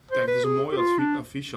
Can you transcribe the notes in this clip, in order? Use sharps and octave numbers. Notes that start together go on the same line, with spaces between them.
C5
B4
G#4
G4
F4
D4